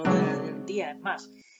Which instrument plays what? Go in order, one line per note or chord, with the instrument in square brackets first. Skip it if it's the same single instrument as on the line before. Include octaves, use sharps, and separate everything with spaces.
[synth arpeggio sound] C#3 F#3 D4 [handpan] G#3 C4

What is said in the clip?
orden del día. Es más,